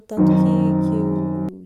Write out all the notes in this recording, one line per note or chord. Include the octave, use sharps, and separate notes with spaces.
F#2 D#3 F#3 C4 D#4